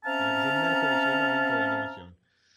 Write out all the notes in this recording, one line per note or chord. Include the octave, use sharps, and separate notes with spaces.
C4 C#4 E5 F5 A5 A#5